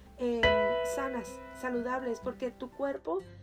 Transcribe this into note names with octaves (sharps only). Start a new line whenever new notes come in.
B4 E5 B6 F#7